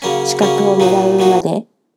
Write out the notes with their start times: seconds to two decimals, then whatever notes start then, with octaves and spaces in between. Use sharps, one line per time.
0.02 C#3 F#3 A#3 C#4
0.41 C#3 F#3 A#3 C#4
0.80 A#2 F#3 D#4 F#4
1.19 A#2 F#3 D#4 F#4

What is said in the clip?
資格をもらうまで